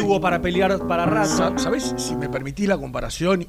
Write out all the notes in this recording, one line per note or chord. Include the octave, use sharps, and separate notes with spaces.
D#3
E2
E2
E2
D#3
E2
C4
B2
B2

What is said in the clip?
Hugo para pelear para rato. Sa- ¿Sabes? Si me permitís la comparación.